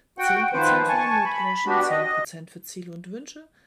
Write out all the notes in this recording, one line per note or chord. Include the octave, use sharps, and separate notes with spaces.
F#4 F#5 G5
D#3 F3 B4 C5
G#5 A5 C#6
B5
B3 D4 F#4 G4
D#5